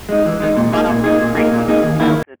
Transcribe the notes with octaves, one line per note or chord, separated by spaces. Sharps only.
G#3 D#4
E3
G#3 D#4
A#2
A#3 D#4 G#4
A#2
A#3 D#4 G#4
A#2
A#3 D#4 G#4
A#2
A#3 D#4 G#4
D#2
D#3 A#3 E4